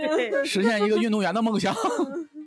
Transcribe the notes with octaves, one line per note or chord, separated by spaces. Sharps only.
C#5
A#4
G#4
F4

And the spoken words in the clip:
实现一个运动员的梦想。